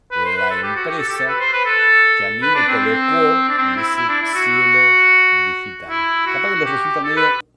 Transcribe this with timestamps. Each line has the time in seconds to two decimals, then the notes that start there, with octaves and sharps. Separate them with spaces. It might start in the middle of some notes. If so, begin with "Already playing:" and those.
0.12 B4
0.25 C5
0.37 B4
0.50 A4
0.63 G4
0.76 F#4
0.88 G4
0.98 A4
1.08 G4
1.17 A4
1.27 B4
1.40 C5
1.53 B4
1.65 A4
2.42 B4
2.55 D4
2.68 C4
3.49 D4
3.58 C4
3.77 E4
3.96 E4
4.09 D4
4.22 E4
4.34 F#4
5.88 E4
6.26 F#4
6.65 G4
7.04 A4
7.17 B4